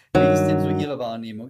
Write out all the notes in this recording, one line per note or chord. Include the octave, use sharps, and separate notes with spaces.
G2 D#3 F#3